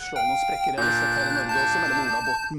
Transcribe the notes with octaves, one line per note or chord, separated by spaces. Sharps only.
F#5
F5 G5
A#2 D4 F#6 G6
A5 G6